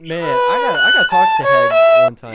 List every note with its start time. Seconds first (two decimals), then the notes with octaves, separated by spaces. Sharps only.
0.23 B4
0.77 F#6
1.12 A5
1.43 C#5
1.73 E5